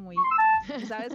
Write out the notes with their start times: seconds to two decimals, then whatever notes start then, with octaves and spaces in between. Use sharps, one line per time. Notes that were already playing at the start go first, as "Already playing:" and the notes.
0.17 C#6
0.24 C6
0.31 E6
0.38 A5